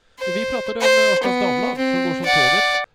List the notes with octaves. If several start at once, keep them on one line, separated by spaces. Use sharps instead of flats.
C5
C5
B3
C4
D5 F#5